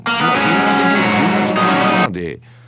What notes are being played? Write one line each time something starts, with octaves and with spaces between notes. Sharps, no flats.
A#3
B3
G#2 F#3 C#4
G#2 F#3
A#2 F#3 D#4
C#4
D#4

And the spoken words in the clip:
まあ日柄的には10月の半ばまで